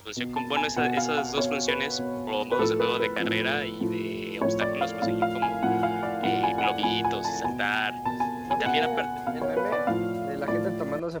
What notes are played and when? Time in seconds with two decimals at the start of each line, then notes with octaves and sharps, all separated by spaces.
0.16 B2
0.36 A5
0.57 G#5
0.76 B2 F#5
0.97 F5
1.17 F5
1.38 B2 C#5
1.68 B4
1.98 B2
2.52 B4
2.59 A2 F3 A4
2.80 B4
3.00 B4
3.20 A2 F3
3.81 A2 F3
4.41 A2 F3 C#5
4.61 D5
4.81 F5
5.02 A2 F3 F5
5.22 F5
5.42 G#5
5.63 A2 F3 F#5
5.83 F5
6.03 D5
6.23 A2 F3 F#5
6.43 G#5
6.58 F#5
6.64 G#5
6.83 A2 F3 G#5
7.04 G#5
7.24 A5
7.44 B2 G#5
8.05 B2 A5
8.20 G#5
8.51 G#5
8.66 B2 F#5
9.27 B2 F5
9.41 C#5
9.57 B4
9.72 D5
9.87 A2 F3 F5
10.48 A2 F3 D5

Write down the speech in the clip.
función, con, bueno, esa- esas dos funciones o modos de juego de carrera y de obstáculos, conseguir como eh, globitos y saltar. ¿no y también aparte... El meme de la gente tomándose